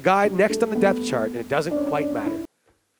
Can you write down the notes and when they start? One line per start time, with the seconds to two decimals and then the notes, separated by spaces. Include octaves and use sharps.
0.25 G3
0.50 A3
0.75 B3
1.71 D4
1.76 C#4
2.01 D4
2.26 E4